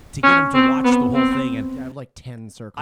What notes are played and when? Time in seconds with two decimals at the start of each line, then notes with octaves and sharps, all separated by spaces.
0.23 C#4
0.54 C4
0.84 B3
1.14 C4